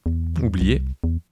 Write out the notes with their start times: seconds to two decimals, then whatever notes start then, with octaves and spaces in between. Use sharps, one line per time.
0.06 E2
0.61 C2
1.04 E2